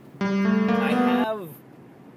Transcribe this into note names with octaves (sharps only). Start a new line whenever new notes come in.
G3
A3
A#3
B3